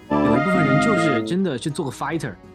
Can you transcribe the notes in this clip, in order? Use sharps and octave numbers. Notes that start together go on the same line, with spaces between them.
D2 E4 D5 A5
D#5 F5
G#1
A2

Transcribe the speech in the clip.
有一部分人就是真的去做个 fighter，